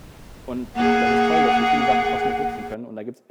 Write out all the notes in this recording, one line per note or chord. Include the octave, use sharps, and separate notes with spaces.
A#3 G#4 F#5